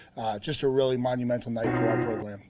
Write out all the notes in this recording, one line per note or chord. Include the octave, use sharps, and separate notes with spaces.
B2 C4 D#4 F4 F#4 C#5